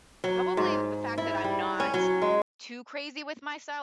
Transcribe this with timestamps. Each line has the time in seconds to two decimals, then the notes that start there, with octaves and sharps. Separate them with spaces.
0.24 F#3
0.57 G#2
1.18 E4
1.44 G3
1.80 C#4
1.94 F#3
2.22 G#3